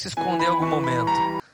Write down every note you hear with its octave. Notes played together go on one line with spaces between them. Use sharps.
E3 G#5
B5
E3 C#6
B5
G3 A#5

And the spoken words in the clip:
se esconder em algum momento.